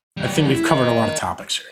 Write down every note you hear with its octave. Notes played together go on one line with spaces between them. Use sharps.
F#3 G3
E4
A#4 D#5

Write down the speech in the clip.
I think we've covered a lot of topics here.